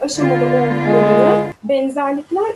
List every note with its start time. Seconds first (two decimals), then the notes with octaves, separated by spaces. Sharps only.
0.17 D3 B3 F4
0.87 G#3